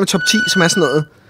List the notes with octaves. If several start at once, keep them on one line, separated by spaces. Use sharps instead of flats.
F#6